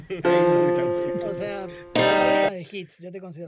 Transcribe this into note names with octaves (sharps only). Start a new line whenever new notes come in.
F3
G3 D#4